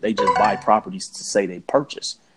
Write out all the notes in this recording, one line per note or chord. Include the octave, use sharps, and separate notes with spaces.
B4
B5
F#5
A5